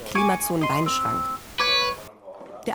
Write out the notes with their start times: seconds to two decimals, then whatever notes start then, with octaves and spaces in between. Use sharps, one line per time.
0.15 G#5 C#6 D6
0.61 D#5 C6
0.86 C4
1.60 B4 C#5 D6